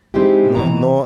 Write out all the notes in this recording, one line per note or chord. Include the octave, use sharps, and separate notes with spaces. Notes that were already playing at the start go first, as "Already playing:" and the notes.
G#3 C4 D#4 E4 G4
B2 E3 A#5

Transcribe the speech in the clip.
Но, Ну.